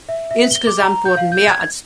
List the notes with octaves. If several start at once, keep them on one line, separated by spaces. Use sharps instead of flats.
E5
E5
G7
D6
A#5
G6
F5
G6
G#6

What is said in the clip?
Insgesamt wurden mehr als